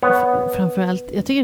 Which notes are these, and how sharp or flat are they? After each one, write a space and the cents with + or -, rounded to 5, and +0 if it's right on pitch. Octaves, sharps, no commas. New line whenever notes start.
B3 +0 C#5 -5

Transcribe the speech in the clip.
fr- Framförallt, jag tycker